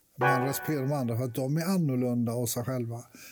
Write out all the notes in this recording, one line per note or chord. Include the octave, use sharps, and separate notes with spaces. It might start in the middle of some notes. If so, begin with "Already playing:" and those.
F#4 B4 D5 G5 G#5